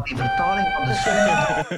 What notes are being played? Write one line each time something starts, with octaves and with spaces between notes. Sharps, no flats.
G5
E5 F#5
D#5
G#5
A5